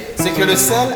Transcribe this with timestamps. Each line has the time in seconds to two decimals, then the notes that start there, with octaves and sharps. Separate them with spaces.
0.19 E3 E4
0.36 D#3 D#4
0.52 C3 C4
0.69 B2 B3